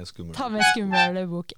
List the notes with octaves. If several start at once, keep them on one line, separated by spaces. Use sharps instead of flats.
F#5 G#5
G5 A5